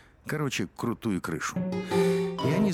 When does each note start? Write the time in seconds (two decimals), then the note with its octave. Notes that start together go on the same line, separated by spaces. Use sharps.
1.56 F#3
1.72 G#4
1.91 F3 F#3 G4
2.39 F2 C3 D#3 B5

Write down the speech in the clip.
Короче, крутую крышу. И они